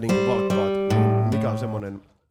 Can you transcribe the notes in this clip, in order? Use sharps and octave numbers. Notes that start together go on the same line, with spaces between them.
G3 C5
G3
A2
A2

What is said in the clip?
niin valkkaat, niin mikä on semmoinen